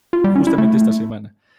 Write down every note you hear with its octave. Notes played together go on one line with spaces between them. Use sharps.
F4
G3
C#4
E4
A3